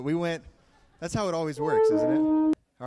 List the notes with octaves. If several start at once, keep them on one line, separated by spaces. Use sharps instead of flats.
A4
D#4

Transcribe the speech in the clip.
we went, that's how it always works, isn't it? All